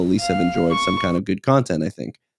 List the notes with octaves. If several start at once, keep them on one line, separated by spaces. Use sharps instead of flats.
F5
C#6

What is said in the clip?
at least have enjoyed some kind of good content, I think.